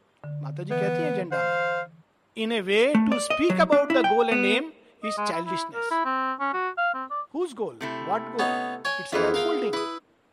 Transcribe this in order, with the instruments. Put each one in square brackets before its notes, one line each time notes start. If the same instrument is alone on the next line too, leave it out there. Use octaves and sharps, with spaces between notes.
[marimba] D3
[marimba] E3 [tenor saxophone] B3
[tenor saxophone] C5 [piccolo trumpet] F5
[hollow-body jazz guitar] A3
D5
D#5
F#3
D4
E4
G5
B3
[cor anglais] D#5
G#3
E4
E4
A#4
E4
C4
C#4
F#4
F5
C4
D5
[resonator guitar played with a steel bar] C3 A3 E4
[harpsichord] B3 C#4 D#4
C#5 G5 G#5
[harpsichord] F2 E3 [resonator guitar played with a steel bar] B3 F4 E5 [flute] G#4
[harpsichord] A#4 F5 G5
[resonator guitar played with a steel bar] E4 [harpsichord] B4 D#6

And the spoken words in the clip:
माता जी कहती है एजेंडा में। In a way to speak about the goal and aim is childishness whose goal what goal it's an unfolding